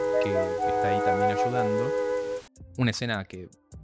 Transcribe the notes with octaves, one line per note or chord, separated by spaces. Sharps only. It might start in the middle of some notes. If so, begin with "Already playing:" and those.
Already playing: D#4 G#4 B4
D#5
E5
D#4 G#4 B4 F#5
D#4 G#4 B4